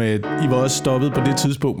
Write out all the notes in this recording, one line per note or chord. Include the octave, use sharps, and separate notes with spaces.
D3 A3 D#4 F#4
D#3 F#3 C4 D#4 F#4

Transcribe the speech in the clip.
øh, I var også stoppet på det tidspunkt.